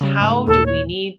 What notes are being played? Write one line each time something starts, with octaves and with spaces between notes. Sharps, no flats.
C#3 G3
G#2 A3
D#2 A#2 A4
C#5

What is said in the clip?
how do we need